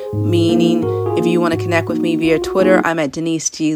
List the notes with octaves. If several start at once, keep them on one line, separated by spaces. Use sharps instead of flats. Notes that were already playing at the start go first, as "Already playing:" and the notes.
Already playing: G#4 C5
G#2
F3 A#3 D#4
G#2 F#4 A#4
F4 G#4
F3 A#3 D#4
G#2 F#4
F3 A#3 D#4
A#1 F4
F#4
F#3 A#3 D#4 F4 G#4